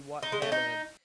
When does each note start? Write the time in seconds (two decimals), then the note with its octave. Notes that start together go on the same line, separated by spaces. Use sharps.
0.23 D#4
0.32 G#3
0.42 A3
0.52 D#4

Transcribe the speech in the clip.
Watt had a